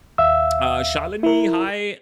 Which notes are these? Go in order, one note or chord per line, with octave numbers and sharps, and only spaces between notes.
D#2 E5 F5 E6
E4 A#4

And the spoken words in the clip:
Uh, Shalini, hi.